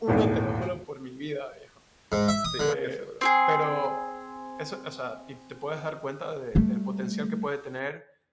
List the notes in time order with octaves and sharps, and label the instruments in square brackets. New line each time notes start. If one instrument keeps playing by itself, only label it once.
[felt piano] D#1 G#1 E2 A2
[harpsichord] G#2
E5
D#6
D3
[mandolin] C4 F#4 G#4
[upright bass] G3 A3